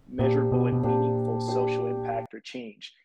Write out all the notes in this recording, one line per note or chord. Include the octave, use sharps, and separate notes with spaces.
A#2 D4 G4 C5
B2
B2
A#2 D4 G4 C5
D4 G4 C5